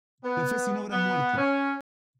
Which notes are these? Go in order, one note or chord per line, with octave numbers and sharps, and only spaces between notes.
B3
B3
C#4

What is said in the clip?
la fe sin obra muerta.